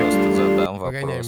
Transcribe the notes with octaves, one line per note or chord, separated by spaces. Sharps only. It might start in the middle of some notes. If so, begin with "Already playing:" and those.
Already playing: A3 D4 F4
G3
G3 D4 F4